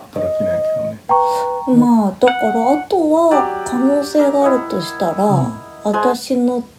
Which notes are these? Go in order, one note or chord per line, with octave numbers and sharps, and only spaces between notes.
D#5
B4 G5 A#5 C#6
D#3
F#5
F#3 G4 D5
A#4
E4 D#5 F#5
G#3 C5 G#5 A5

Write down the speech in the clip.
働きなんやけどね。まあだからあとは可能性があるとしたら、うん私の